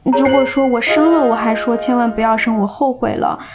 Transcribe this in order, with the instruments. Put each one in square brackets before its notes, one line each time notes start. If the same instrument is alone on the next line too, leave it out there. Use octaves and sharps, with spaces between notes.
[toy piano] G#4 C#5 A#5
[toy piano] C5 [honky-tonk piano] C7 F#7
[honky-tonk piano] D#4 F4 G#4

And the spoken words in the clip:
如果说我生了，我还说千万不要生，我后悔了，